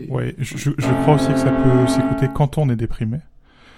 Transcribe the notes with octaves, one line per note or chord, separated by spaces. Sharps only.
F2 C3 A3 C#4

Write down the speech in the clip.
je, je, crois aussi que ça peut s'écouter quand on est déprimé.